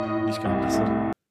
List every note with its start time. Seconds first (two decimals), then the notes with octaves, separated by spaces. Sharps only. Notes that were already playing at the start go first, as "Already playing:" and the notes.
Already playing: A2 D#5
0.17 A2
0.45 C2
0.73 A3